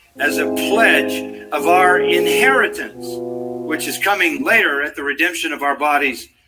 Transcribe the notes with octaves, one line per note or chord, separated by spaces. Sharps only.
G#2 G#3 C4 E4 G#4
A2 F3 B3 D4 G#4
B2 B3 F4
B2 G#3